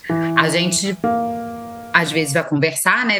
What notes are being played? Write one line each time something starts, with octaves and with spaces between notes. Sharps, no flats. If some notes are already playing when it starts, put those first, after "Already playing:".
E3
A#3